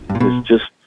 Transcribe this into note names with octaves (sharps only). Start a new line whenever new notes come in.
G2
A#2
B2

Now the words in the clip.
was just